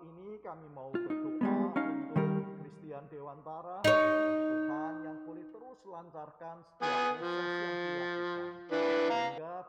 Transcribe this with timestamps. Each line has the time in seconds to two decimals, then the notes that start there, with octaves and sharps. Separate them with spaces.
0.95 F4
1.10 D#4
1.41 G3 G#3 B3
1.76 C#4 D#4 F5
2.16 D#3 G3 A#4
3.84 D#4 C#5
6.83 B3 G#5 D#6
7.20 F3
8.71 E3 D4 B4
9.10 F5 A#5